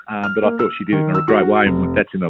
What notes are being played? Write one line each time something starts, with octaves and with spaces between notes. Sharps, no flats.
F6
A#3
E6
D#3
E6
F#4
F1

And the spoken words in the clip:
Um, but I thought she did it in a great way, and that's in a